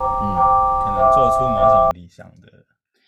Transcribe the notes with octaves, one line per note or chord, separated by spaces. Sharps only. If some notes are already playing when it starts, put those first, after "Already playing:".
Already playing: C5 G5 A#5 D6
C5 G5 A#5 D6
C5 E5 G5 D6
C5 E5 G5 D6